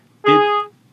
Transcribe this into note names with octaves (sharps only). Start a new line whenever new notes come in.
G#4